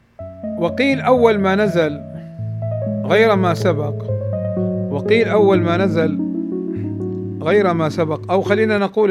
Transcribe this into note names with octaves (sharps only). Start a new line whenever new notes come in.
F#2 E5
A3 D#5
F#2 C#5
D#3
F#2 D#5
F#2
D#3 E5
F#2
E3
A2
A2 E5
D#5
C#5
G#3 D#5
G#3 A4
A2
A2 G#4
A2
G#2 C5
C#5
F#3 D#5
D#5
F#3 F#4
F#3
A3 G#4
G#4
F#3
E4
G#2 D#4
A3
F#3 C#4
D#4
F#3
E4
F#3 F#4
E4
G#2
D#4
F#3 F#4
G#2
A3
G#2
G#2
G#2
G#2 F#4